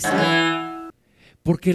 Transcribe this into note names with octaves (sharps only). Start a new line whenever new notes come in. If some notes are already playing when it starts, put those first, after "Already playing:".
G#2
F#2
E3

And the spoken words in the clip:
ser? Porque